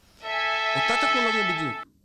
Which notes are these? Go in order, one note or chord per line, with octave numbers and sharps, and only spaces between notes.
A4 E5 G#5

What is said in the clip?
אותה טכנולוגיה בדיוק,